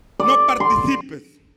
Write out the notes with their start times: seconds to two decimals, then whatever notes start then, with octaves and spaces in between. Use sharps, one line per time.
0.20 D5
0.60 C6